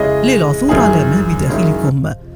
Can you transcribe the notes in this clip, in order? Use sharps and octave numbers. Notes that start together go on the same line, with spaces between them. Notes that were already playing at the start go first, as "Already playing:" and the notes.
Already playing: C#3 G#3 C#4 E4 D#5
F#2 D#3 G#3 C#4 E4 G#4
F#2 D#3 G#3 C#4 E4